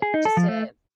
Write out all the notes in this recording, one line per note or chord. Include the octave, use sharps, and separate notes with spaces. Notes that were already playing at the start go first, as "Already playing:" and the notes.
G#4
D#4
A4
F3
A3